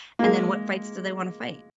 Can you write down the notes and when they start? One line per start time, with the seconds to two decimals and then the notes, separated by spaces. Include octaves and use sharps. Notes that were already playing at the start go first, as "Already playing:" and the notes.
0.19 A#3
0.23 G#3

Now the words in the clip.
and then what fights do they want to fight.